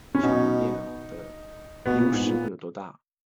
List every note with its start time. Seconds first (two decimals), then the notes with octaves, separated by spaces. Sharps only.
0.15 C#4
0.23 B2 D#4
1.86 B2 B3
2.00 A#2
2.12 G#2
2.25 A#2